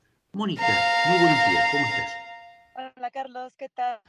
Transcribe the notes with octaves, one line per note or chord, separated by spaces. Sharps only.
F5 A#5